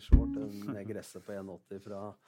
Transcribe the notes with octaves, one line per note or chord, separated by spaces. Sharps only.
C#4